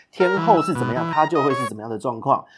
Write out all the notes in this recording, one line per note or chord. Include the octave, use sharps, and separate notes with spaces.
A#4
E3
E6
B2
E3
A#5
D#5
C#5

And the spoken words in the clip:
天后是怎么样，它就会是怎么样的状况。